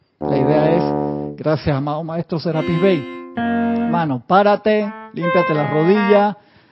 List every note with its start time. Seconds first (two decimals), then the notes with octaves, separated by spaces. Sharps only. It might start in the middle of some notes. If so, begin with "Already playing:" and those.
0.22 D2
2.52 C4 F4
3.37 F#2 D#3 A#3
4.80 A3
5.22 C5
5.53 G#3
5.95 A#3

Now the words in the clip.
La idea es, gracias, amado maestro Serapis Bey, Mano, párate, límpiate la rodilla,